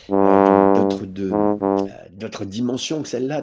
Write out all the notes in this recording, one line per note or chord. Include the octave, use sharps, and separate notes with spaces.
G2
G#2
G2